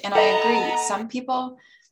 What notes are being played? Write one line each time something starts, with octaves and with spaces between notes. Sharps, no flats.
A4 D#5 F#5 A#5 B5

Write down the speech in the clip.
And i agree some people